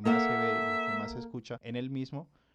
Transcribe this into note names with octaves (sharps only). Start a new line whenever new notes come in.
A#3 A4 E5 F#5